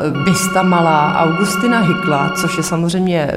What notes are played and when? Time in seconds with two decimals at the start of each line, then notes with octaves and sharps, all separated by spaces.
0.15 F#3 C#6 F6